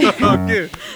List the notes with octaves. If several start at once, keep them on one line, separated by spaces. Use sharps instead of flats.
G2
C3
F#2